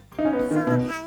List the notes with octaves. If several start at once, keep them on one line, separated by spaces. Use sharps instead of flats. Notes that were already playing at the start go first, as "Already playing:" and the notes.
D#4
C#4
B3
D#3
B2